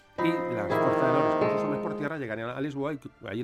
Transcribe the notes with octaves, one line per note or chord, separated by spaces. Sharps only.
F3 C4 D#4 B5
C3 D#3 A#3 E4 G#4
G#3 A4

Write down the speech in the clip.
y las fuerzas de Norris con sus hombres por tierra llegarían a Lisboa y allí